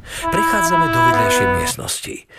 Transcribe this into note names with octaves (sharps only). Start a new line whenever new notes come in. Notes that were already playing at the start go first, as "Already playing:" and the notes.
E4
E4
B3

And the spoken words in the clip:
Prechádzame do vedľajšej miestnosti.